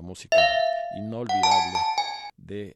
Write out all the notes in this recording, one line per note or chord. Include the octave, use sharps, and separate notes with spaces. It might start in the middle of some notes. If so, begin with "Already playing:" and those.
E5
F5
F#5
A5
G#5
A5
G#5